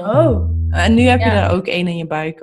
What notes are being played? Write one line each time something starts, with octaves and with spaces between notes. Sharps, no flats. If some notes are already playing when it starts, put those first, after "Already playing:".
B2
E2
F#2